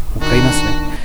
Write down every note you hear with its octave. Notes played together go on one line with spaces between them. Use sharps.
D#3 D4 F#4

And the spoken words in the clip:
もう一回言いますね。